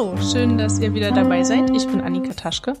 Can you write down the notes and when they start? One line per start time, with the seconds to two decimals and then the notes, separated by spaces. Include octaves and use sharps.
0.11 G2
1.10 C4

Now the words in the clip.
Hallo, schön, dass ihr wieder dabei seid. Ich bin Annika Taschke.